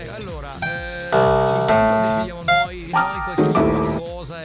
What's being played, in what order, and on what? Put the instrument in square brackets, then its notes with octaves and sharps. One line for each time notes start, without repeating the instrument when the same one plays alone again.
[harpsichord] G5
C2
A2
F5
[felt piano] G5 A5 A#5 D6 D#6 F6
D#3 F#3 G#3 A3
D#1 D#2 A3 E4 E5 D6